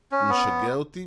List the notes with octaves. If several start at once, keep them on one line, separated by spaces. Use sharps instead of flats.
C#4
B3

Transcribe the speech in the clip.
משגע אותי.